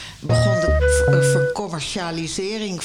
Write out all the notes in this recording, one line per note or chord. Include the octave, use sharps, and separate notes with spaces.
A#2 D#5
D2
B4
C#3